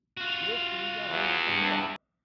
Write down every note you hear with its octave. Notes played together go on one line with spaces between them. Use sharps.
F4 F#4
E2
G2